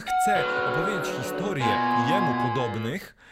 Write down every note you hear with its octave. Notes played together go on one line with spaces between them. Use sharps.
F#5 F6
D2 F#3 B4
B2 F4 A#4 G#5 C6 G#6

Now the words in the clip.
chce opowiedzieć historię jemu podobnych,